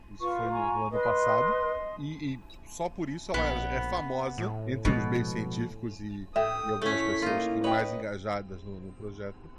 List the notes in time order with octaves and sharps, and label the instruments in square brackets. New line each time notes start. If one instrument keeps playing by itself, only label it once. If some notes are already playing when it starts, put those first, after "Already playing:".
[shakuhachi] F4 [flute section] B4 C#6
[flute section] G#5 A#5 C#6
[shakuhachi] B4 [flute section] D#5 C6 D#6
[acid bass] A#1 [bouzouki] B3
[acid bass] A2
[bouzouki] B2 [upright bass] F3 G#3
[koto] A2 [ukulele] E5 [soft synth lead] G5 [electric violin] D#6
[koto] A3 C#4 [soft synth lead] E4 [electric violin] C#5 B6
[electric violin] A#3 [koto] D#4 F4
[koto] B4 [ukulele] C#5 G5 [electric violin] D#5